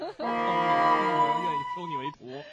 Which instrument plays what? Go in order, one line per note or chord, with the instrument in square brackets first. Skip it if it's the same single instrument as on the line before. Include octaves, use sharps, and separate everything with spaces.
[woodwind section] D#3 F3 A#3 [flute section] B5